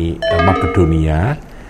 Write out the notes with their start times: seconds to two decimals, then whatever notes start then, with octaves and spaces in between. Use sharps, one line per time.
0.22 E5
0.31 G#4
0.39 C4
0.47 C#4
0.56 A#4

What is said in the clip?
eh, Makedonia